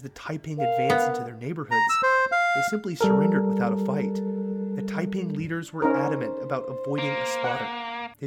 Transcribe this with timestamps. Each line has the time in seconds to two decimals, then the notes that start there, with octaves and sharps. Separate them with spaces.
0.58 A#4 F5
0.90 B3
1.71 A#5
1.89 E6
2.03 C5
2.32 F5
3.01 G3 A4 A#4
5.82 C#4 D#4 A#4 C5
6.98 A#3
7.44 F#5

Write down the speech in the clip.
the Taiping advanced into their neighborhoods, they simply surrendered without a fight. The Taiping leaders were adamant about avoiding a slaughter. They